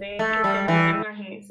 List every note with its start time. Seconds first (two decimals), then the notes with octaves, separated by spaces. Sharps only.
0.19 A3
0.44 G3
0.68 E3